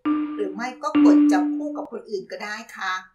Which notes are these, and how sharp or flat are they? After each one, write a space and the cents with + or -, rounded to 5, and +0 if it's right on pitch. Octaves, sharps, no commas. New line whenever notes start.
D4 +35
D4 +5